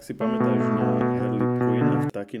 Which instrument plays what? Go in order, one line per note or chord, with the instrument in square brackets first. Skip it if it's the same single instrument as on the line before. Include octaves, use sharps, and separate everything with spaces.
[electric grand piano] A3
B2
A3
B2
B2
B2
B2
B2
D3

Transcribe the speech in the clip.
si pamätáš na Harley Quinn a v taký